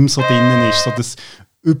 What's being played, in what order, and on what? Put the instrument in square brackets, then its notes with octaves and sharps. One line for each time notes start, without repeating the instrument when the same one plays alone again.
[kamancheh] C5 D#5